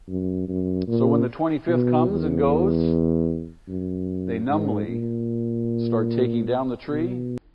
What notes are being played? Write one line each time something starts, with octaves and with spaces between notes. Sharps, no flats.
F#2
F#2
A#2
B2
E2
F#2
G#2
A#2
B2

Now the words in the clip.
So when the 25th comes and goes, they numbly start taking down the tree,